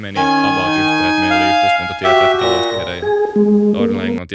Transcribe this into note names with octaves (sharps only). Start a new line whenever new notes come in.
D#3 C#4 G#5
D#4
F5
F#4 G4 E5
A#2 A#6
G#4
G#3
A#3